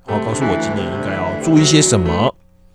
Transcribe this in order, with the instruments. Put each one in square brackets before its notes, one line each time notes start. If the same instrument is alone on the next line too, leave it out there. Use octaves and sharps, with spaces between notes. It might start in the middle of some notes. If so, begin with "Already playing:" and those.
[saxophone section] C3 [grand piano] A3
[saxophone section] D2
E3
D2
C3
D2
E3
D2
C3
[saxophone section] D2 [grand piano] F#3
[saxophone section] E3
D2
[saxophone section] B2 [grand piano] A3